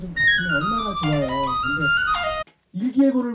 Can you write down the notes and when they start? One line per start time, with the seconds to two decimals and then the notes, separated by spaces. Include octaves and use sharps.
0.16 A#6
0.27 G#6
0.38 F#6
0.49 F6
0.61 D#6
0.79 D6
0.95 D6
1.03 F5
1.13 D5
1.21 D#5
1.29 B5
1.47 D#6
1.63 F6
1.80 F6
1.97 F#6
2.07 D#6
2.15 F5
2.24 D#5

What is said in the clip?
좀 같으면 얼마나 좋아요. 근데 일기예보를